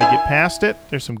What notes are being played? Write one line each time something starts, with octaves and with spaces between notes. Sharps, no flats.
E4 G#5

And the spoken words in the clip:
to get past it. There's some